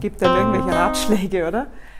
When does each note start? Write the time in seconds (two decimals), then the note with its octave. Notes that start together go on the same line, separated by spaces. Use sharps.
0.24 C4
0.72 D#4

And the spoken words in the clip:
gibt dann irgendwelche Ratschläge, oder?